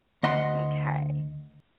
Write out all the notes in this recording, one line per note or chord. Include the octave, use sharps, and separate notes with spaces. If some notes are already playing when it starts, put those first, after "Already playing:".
D2 D#5 F#5 C6